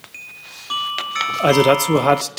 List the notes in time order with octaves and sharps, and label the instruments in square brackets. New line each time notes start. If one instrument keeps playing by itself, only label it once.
[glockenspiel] D#7
D6 F#7
D#6 E6 A6 C#7 D7
A#5 B5 C7 G7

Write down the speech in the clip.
Also dazu hat